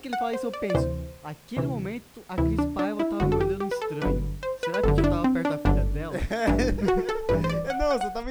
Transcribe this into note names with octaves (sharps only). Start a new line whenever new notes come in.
F#5
C5
D5
D5
D2 C3 E3 C5
D2 C3 E3
D2 C3 E3 E4
D4
D4
E4
G1 F#2 D3 F#4
A4
G4
G4
B4
A4
G1 F#2 D3 B4
C5
B4
B4
G1 F#2 D3 A4
E4
D4
C4
D4
G1 F#2 D3 D4
A1 G2 E3 D4
F#4
A4
A1 G2 E3 B4
C5
D5
F#5
F#5
F#5